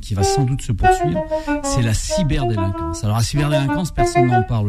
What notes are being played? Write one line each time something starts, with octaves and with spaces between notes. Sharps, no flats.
G4
F#4
F4
D#4
D#4
D4
C#4
D#4
F4
E4
E4
E4
D#4
D4
F4
F4
F#4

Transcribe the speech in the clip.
qui va sans doute se poursuivre, c'est la cyberdélinquance. Alors la cyberdélinquance, personne n'en parle